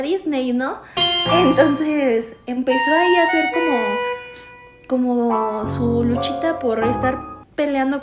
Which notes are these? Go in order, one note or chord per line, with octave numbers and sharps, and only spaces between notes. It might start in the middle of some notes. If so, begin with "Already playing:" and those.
F4 C6
A#1 D6
A#5
F#5
B4
G5 A5 B5 C#6 D6 E6
F#1 C#3
C5 C#5 F5 F#5 D6
D1 G#2 G#5 D#6
D#6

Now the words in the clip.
a Disney, ¿no? Entonces empezó ahí a hacer como como su luchita por estar peleando